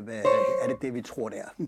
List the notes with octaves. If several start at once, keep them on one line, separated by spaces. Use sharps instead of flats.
C5 C#5